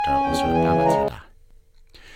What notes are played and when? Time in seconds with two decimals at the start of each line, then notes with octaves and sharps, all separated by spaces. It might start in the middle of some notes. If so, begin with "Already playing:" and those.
Already playing: G#5
0.08 C#4
0.24 E2 G5
0.39 E2
0.54 E3 G#5
0.71 C#3
0.85 G#3 A#5